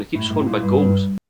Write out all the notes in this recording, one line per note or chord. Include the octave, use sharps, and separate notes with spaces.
A2
A2
A#2
G2
G2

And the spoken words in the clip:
He keeps scoring big goals.